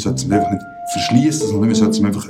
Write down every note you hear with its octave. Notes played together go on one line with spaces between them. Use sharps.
C2
F5
A4
A3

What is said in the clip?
sollten es einfach nicht verschließen, sondern wir sollten es einfach